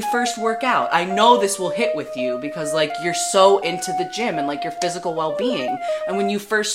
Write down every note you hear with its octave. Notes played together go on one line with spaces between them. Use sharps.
G#5
F#5
F5
F5
D#5
D5
D#5
D#5
F5
F#5
F5
F5
D#5
D5
B4
D5
D#5
F#5
F5
D#5
D#5
F5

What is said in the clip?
first work out, I know this will hit with you because like you're so into the gym and like your physical well being. And when you first